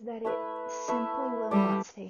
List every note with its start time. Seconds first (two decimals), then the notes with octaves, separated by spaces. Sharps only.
0.24 A3 E4 B4 E5
0.88 A3 E4 B4 E5
1.51 G3 E4 A4 D5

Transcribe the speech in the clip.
that it simply will not stay